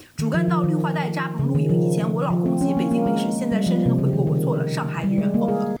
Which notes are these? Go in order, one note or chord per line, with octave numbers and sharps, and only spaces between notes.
D#3
F3
F3
D#3
C#3
D#3
F3
F3
C4
C#4
A#3
A#3
G#3
G3
F3
C3
C#3
D#3
D#3
G3
G#3
A#3
G#4